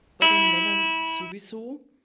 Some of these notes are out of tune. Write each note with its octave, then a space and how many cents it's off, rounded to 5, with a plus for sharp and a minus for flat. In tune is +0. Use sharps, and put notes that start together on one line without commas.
E4 -20